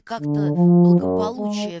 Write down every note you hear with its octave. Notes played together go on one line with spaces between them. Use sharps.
D3
F3
F#2
G#3